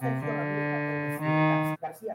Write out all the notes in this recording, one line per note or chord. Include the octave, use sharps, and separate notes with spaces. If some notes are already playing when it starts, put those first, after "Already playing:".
Already playing: C3
D3
D#3